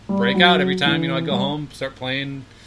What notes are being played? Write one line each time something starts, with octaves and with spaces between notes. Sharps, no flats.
G3
F#3
E3
G3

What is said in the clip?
break out every time you know I go home, start playing